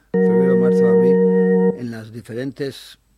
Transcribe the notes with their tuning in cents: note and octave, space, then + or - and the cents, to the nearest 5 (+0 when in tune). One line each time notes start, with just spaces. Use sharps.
F#3 +0 A#4 +0